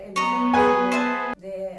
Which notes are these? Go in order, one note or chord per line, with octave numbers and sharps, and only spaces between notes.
B3 C#5 D#5 A#5
G#4 B4 G#5
C5 E5 A5